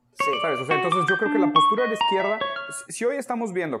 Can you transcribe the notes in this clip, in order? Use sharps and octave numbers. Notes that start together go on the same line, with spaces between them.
C#5
D5
F#4
D6
G6
D4
C#6
D#5
A#5
E5
C#5
F6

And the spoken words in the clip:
Sí. ¿Sabes? O sea, entonces yo creo que la postura de la izquierda, si hoy estamos viendo